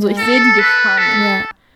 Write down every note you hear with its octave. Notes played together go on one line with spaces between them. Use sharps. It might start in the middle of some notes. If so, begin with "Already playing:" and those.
A4
B4
A4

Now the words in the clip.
So, ich sehe die Gefahr nicht. Ja,